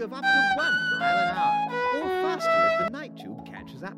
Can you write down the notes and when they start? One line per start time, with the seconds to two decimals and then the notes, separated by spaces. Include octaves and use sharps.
0.24 G5
0.61 F#6
1.01 F5
1.36 G#5
1.70 B4
2.04 F#4
2.41 E5